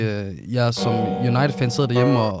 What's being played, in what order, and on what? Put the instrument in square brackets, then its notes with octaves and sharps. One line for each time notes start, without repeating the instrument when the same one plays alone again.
[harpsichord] G2 D#3 F#3
[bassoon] B2 [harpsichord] C#5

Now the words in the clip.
øh, jeg som United-fan sad derhjemme og,